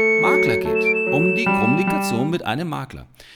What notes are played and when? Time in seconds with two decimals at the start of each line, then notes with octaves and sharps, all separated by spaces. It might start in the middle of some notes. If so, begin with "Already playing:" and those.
Already playing: A3 C#7
0.25 F#3
0.65 A3
0.75 E7
0.85 D7
0.95 E7
1.07 F#3
1.46 G3
1.87 G3